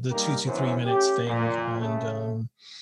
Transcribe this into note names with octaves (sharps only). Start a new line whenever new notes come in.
G3 A#3 D#4 G4 A#4
B1 F#2 E3 A#3 C5
A3 C#4 G4
F2 A#2
C#3 A3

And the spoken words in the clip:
The two to three minutes thing, and um,